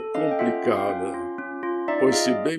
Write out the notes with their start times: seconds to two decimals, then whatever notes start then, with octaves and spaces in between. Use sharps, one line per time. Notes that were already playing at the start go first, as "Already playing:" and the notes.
Already playing: A4
0.15 C#4 D#5 F5
0.31 G5
0.39 F4 E5 F#5
0.64 F4
0.76 F5 G5
0.89 C#4
1.14 F4
1.38 C#4
1.63 F4
1.88 D#4 D5 E5
2.12 G#4 D#5 F5